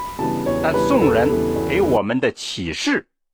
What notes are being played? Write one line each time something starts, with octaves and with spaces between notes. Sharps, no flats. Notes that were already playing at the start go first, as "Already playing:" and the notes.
Already playing: B5
C#3 E3 G3 B3 A5
E2 C#5
C#3 E3 G3 B3 B4
E2 A4
C#3 E3 G3 B3
E2
C#3 E3 G3 B3